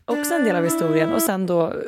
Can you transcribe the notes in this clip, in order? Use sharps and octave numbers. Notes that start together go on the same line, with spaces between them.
D4
E4